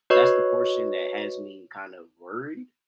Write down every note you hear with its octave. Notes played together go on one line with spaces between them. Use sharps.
F#4 B4 C#5 D#5 C#6